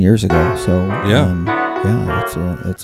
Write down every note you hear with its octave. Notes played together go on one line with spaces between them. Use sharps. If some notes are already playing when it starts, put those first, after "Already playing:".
C3 F3 A3 C#4 F#4
G#2 E3 G3 C4 D#4
D3 F#3 B3 E4
F#4
A2 F3 A#3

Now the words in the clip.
years ago. So Yeah. um, yeah, it's a it's